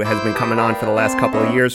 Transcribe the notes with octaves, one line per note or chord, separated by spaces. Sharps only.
E4 C5 D6 E6 G6
G4 B4 G5 A5 D#6 G6
A#4 B4 D5 F5 G5
C4 A5 C6
B3 C4 D4 C#5 D#5 E5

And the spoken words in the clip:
has been coming on for the last couple of years